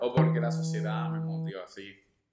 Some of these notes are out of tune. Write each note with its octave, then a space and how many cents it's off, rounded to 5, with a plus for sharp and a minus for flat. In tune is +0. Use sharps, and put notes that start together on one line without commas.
E3 -35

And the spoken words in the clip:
o porque la sociedad me moldeó así.